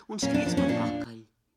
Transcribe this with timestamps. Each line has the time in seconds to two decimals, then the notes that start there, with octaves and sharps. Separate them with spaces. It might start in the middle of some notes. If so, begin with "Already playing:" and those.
0.22 A#2 C#4
0.34 D4
0.46 F3 A#3
0.57 C#4
0.68 A#2 D4